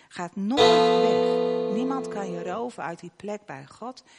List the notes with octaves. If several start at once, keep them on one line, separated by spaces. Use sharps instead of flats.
F3 A3 B3